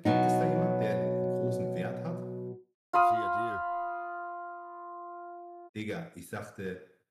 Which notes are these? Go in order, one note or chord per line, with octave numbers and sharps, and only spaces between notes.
B2 F#3 D#4
F4 F5 B5 D#6